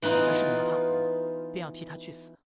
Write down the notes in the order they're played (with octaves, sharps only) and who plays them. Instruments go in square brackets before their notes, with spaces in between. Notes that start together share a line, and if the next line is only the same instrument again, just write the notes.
[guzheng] E3 B3 D#4 F4